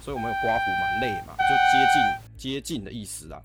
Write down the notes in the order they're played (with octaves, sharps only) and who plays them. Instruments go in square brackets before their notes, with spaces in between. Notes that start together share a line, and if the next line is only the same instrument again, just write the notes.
[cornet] G5
[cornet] F#5 [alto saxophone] G5